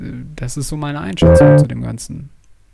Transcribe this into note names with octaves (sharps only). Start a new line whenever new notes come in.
E2 C5
D3